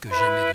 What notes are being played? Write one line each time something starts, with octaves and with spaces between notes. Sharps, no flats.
E4 B4